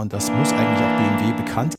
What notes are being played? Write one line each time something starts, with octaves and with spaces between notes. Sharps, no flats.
E3 A#3 D4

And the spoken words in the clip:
Und das muss eigentlich auch BMW bekannt